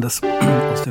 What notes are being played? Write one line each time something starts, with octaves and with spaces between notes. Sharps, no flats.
D4 G4
D3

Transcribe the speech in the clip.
das aus der